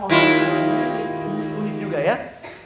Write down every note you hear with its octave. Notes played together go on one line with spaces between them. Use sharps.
D#2 E4 F4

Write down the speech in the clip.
orang tua. Nah ini unik-unik juga ya.